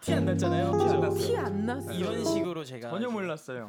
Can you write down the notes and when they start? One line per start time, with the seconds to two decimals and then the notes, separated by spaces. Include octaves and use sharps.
0.08 G2 E3 A#3 C#4
0.44 F4
0.73 G#4
0.80 G4
2.26 E4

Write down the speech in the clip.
티 안 났잖아요. 티안 그죠? 났어요. 티 안 났어요. 이런 식으로 제가 전혀 몰랐어요.